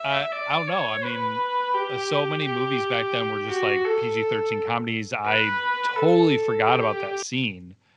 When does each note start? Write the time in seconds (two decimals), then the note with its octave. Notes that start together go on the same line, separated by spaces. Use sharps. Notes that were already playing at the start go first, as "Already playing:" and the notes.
Already playing: E5
0.32 D5
0.68 C#5
1.03 B4
1.74 G4
2.44 G4
3.49 F#4
3.85 A4
5.26 B4
5.96 A4
6.67 G4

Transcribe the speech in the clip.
I, I don't know. I mean, so many movies back then were just like PG 13 comedies. I totally forgot about that scene.